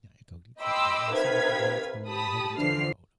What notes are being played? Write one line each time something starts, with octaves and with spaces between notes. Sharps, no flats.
D#5 G5 B5 C6 D6 E6
C3 D#3 B4 F5 G#6 B6
G4 A5 B5 D#6
D3 E3 F3 F6 C7